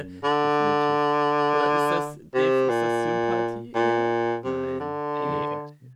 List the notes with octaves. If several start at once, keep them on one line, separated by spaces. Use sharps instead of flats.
D3
C3
A#2
A#2
C3
D3